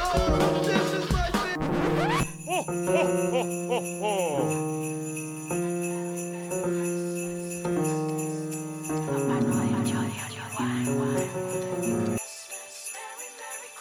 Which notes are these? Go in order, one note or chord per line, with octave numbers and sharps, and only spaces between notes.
F#3
D#3
F3
F#3
D#3
F3
D#3
F3
F#3
F3
C#3
D#3
F3
F#3
F3
F3
D#3
D#3
C#3
B2
A#2
G#2
A#2
B2
B2
C#3
F#3
F#3
F#3
F3
A#2
G#2